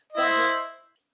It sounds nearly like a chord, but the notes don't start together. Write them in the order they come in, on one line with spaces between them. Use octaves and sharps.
D#5 E4 C5